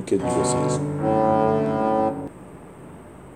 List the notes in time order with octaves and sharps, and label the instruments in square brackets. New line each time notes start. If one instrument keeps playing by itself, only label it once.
[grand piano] F#2 [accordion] B2
[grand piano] G1
D3
D3
[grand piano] F#2 [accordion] A2
[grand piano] G1
D3
F#2
G1
F#2